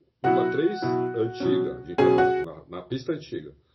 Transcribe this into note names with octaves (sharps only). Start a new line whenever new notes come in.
B2 F#3 E4 F#4 F#5
B2 F#3 E4
B2 F#3 C#4
B2 F#3 C#4 G#4 G#5
F#4 F#5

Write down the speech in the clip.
Curva 3 antiga de Interlagos, na, na pista antiga.